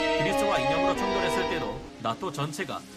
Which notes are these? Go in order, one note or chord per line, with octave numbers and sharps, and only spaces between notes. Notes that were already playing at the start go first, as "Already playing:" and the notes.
Already playing: D#4 A#4 E5
C#4 G#4 D#5
B3 E4 G4 A#4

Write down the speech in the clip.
그리스와 이념으로 충돌했을 때도 나토 전체가